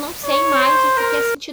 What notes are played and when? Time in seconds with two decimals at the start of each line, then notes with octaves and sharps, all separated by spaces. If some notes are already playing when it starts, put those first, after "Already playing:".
0.24 C#5
0.60 C5
0.97 A#4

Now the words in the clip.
não sei mais o que é sentir